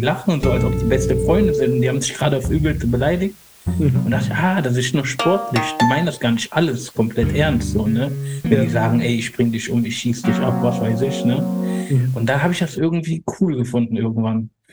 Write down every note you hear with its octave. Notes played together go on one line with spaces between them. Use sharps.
A#1 F#2 A4
B1 E2
F2 F3 F#3
F#3 A3 B3
A2 D#3 G3 A3
A#3
D#3
A5
D2 G2 B2 D3
C#3
E3 A#3
F#3 A#3 C4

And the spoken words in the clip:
lachen und so, als ob die beste Freunde sind und die haben sich gerade auf Übelte beleidigt. Mhm. Und dachte, ah, das ist nur sportlich. Die meinen das gar nicht alles komplett ernst, so, ne? Wenn ja. die sagen, ey, ich bring dich um, ich schieß dich ab, was weiß ich, ne? Mhm. Und da habe ich das irgendwie cool gefunden irgendwann.